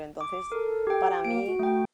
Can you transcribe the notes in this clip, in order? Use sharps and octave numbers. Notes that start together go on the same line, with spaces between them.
D6
A4 A#4
G4 G5
A#3 D7
F#4
A3 G5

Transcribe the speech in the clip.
Entonces, para mí,